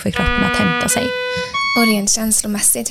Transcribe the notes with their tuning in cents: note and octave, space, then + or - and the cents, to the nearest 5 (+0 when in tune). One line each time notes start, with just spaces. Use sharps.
B3 -25
B4 +20
C#6 +5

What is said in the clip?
för kroppen att hämta sig. Och rent känslomässigt,